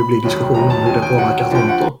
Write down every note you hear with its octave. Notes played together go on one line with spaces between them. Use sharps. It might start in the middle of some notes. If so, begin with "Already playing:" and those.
Already playing: B5
E1 D#2 D#3 F#3
E1 D#2 D#3 F#3 A#5
A5
D#2 D#3 F#3 G#5
G5
D#2 D#3 F#3 F#5
D#2 D3 F3 G5
F#5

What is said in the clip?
ju bli diskussion om hur det påverkar Toronto.